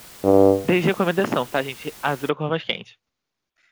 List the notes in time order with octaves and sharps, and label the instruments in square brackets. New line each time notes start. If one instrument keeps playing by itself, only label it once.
[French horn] G2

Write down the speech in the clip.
Desde recomendação, tá, gente? Azul com mais quente.